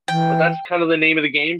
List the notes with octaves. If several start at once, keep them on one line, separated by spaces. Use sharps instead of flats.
E3 G5